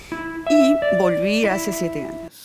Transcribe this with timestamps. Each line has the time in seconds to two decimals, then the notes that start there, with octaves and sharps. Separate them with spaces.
0.12 E4
0.47 E5
0.82 D5
1.44 E4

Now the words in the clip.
Y volví hace siete años.